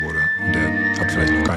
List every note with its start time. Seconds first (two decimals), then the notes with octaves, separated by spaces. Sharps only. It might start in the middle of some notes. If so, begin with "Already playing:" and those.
Already playing: A6
0.36 G2 D#3 A#3 D#4
0.65 A#6
0.75 A6
0.84 A#6
0.93 A6
1.02 G6
1.12 D#2 D#3 A3 C4 D#4 A6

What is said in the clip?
wurde. Und der hat vielleicht noch gar